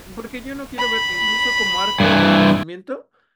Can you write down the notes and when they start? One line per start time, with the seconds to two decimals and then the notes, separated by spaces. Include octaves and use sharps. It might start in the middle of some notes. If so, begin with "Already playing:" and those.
0.78 B5
2.00 G2 E3